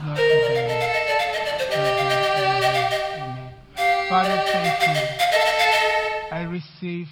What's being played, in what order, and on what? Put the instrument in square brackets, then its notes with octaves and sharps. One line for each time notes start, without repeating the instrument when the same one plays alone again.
[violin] A#4 [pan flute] C5
[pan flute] D#5
D5
F5
[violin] A4 [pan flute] D#5
[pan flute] F5
D#5
D5
F5
D#5
D5
C5
[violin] G4 [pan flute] D#5
[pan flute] D#5
F5
D#5
D#5
D5
D#5
F5
D#5
[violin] G4 [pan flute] F5
[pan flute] D5
D#5
D#5
F5
F5
D#5
F5
[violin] A4 [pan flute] D#5
[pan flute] F5
D#5
F5
D#5